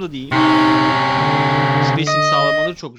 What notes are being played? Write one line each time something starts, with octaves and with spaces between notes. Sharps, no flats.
C3 C#4 D#4
D3
D#5